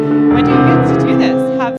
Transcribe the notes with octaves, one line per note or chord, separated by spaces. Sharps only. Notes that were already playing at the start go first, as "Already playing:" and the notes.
Already playing: D3 A3
D3
E1
C3
E3
C#3
C4